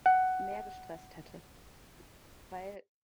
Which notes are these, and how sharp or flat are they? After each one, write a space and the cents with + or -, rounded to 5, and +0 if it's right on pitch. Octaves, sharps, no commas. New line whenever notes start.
F#5 +10